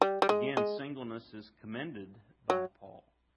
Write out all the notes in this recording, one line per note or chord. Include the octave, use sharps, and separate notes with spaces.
G3
G3
G#3
G#3
F#3